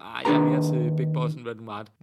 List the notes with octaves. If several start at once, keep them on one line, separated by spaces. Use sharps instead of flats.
D#2 D#3 D4 G#4 B4 A#5